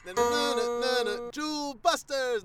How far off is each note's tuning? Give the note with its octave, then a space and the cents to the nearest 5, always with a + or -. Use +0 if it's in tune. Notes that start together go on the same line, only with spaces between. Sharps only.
A#3 +45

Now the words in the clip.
Na na na na na na. Jewel busters.